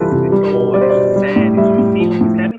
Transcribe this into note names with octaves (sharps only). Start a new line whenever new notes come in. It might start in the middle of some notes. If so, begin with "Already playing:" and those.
Already playing: C3 E3 G3 F4 A4 B4
C3
G3
B2
G3 D5
C5
D5
B2
G3
A2
G3 E5
A2
F3
A2